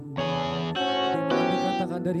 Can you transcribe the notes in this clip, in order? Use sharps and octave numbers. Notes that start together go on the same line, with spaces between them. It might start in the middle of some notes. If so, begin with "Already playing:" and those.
E2 G#4 C#5
A2 C#4 F#4 C5 G6
B3 E4 F#4 G4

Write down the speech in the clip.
Hati kami katakan dari